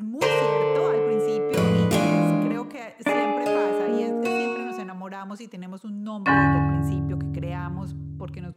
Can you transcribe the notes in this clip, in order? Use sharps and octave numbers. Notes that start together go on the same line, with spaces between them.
D3 A#4 C5
F2 A2 G#3 B4
D#2 E3 G#3 D4 F4
D4 G#4
G#3
A#3
F#4
E2 G#2 D3 F#3 C#4